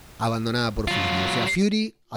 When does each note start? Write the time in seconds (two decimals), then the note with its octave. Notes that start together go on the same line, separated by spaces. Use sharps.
0.88 F#3 F4